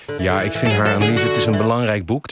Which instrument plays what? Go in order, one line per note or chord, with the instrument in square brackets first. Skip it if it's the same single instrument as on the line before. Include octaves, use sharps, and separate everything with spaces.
[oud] D3
E3
D3
E3
E3
[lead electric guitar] A4
[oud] F#3 [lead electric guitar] G#4
[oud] F#3 [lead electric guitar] A4
[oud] D3 [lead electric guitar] G#4
[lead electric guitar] F#4
[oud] E3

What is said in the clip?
Ja, ik vind haar analyse. Het is een belangrijk boek.